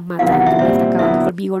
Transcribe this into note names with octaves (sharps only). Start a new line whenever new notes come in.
C3 D#3 F#3 B3 E4 F5
F#5
E5
A#2 G3 C4 E5
D3 F#3 B3 E4 E5